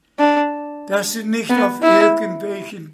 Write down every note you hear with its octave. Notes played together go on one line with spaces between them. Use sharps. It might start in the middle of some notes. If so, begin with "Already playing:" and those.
D4
B3
E4